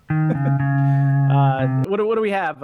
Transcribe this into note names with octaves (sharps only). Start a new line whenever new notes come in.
D#3
C#3
C#3
C3